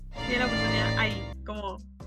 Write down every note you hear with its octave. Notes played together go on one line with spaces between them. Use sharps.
A1 A2 D#3 D5 F5 A#5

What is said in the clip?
tienen la oportunidad ahí, como